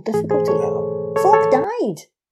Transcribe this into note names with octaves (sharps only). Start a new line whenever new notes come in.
G#2 E3 A3 G#4
G#4 C5
A4 C#5
A4 C#5
A4 C#5